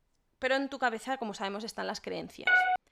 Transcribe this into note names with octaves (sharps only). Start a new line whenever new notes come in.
F#5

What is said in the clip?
Pero en tu cabeza, como sabemos, están las creencias.